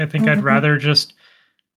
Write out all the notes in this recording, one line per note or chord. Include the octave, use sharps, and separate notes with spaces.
A3
G#3
A3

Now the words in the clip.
I think I'd rather just